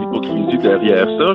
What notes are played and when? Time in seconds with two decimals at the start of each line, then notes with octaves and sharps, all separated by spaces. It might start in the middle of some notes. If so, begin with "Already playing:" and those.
Already playing: G3
0.11 C4
0.29 E3
0.47 F4
0.66 F4
0.84 A3
1.03 A3